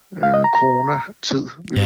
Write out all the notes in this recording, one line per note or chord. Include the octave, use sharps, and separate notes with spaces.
F5
D#5
A#5
A#5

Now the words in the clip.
øh, corona-tid, vi ja.